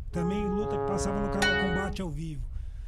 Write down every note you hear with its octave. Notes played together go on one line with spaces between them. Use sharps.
C#2 F3 G#4
G#1 C#3
D#2 G3 F#4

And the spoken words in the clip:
Também luta que passava no canal Combate ao vivo.